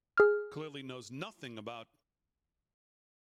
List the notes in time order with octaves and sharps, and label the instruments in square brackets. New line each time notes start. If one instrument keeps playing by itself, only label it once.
[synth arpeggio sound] G#4 F6